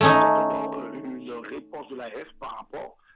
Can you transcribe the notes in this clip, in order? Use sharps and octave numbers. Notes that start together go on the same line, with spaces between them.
A3 C#4 D#4